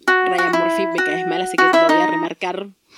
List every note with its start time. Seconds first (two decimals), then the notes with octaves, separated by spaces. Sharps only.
0.08 F#4
0.38 F#4
0.53 E4
0.98 F#4
1.58 F#4
1.73 E4 E5
1.89 D#4 D#5